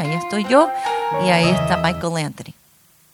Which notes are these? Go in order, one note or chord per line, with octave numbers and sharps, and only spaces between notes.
F4
C4 G5
A#4 G#5 A#5
D#3 A#3 C#5
E2 C#3 E3 D#5 E5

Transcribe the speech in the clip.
Ahí estoy yo y ahí está Michael Anthony.